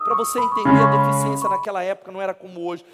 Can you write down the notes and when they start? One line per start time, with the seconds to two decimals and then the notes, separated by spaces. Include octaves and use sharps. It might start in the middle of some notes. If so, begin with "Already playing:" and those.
Already playing: D#6 E6
0.11 C#6
0.38 B5
0.52 C#6
0.65 C#3 G#3 C#4 B5
0.80 C#6
0.94 B5
1.42 C#6
1.47 B5